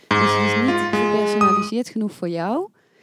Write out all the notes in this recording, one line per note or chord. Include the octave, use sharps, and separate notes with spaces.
G#2
F4
G#3
D#6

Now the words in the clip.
Dus het is niet gepersonaliseerd genoeg voor jou.